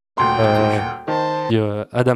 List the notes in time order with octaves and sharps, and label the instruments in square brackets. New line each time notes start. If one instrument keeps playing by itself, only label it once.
[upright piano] D#1 D2 C6 [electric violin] G5
[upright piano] D#3 [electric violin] C5 A5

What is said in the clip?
Euh, euh,